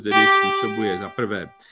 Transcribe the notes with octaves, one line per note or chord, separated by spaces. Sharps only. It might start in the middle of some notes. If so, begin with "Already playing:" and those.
G4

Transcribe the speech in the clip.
tedy způsobuje za prvé